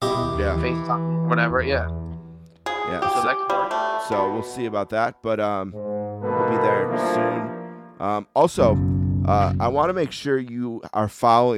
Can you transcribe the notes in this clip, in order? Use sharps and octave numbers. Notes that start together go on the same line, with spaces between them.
B2 E4 G4 D#5
D#2
E3
E2
G#4
G4
G3
A3
B2
G#2
B2 D#3 A#3 A4 B4
F3 G3 A3 A#3 D4 E4
F#1 B1 F#2